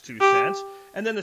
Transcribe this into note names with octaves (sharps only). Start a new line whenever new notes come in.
G4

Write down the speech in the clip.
two cents. And then the